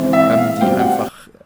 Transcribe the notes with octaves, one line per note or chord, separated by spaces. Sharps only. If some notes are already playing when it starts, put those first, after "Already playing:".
Already playing: C3 E3 G#3 C4
E5
F5
B2 G3 C4 F4 G5
F#5